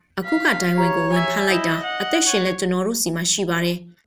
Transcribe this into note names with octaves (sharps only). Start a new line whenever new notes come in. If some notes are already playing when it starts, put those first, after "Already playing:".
F5 B6
F#4 G4 C#5 A#5
E5 G#5
E4 D#5 G6 E7
F#5
C#5